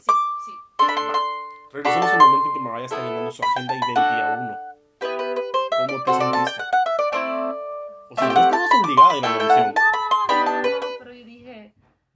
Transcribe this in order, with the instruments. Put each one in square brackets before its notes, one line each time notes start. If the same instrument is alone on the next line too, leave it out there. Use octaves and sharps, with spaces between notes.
[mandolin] D6
D4 A4 C6
B5
C6
C6
D4 F#4 A4 B5
A5
C6
B3 E4 A4
B5
G5
A5
B5
D4 F#4 A4 F#5
B3 E4 G4 B4
B4
B4
C5
E5
D5
C4 F#4 A4 C5
D5
A5
G5
F#5
F#5
E5
D5
A3 C4 E4 D5
A3 C4 G4 E5
G5
F#5
A5
B5
D6
C6
B5
A3 E4 A4 G5
G5
F#5
A5
B5
C6
B3 D4 G4 B5
A5
B4
B4